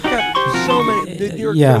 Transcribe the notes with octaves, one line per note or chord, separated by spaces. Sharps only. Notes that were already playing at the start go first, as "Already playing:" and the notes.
D#4 F#4 G4 D5
F#5 G#5
G4 C5 C6 C#6
F3 C4 F4 F#4 A#4
F3 A5 C6
D#4 C#6